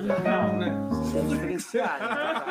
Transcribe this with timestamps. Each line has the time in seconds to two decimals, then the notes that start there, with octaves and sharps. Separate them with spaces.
0.10 C#5
0.18 F#3
0.25 D#5
0.41 G#2
0.66 C#4
0.91 D#2
1.15 D#3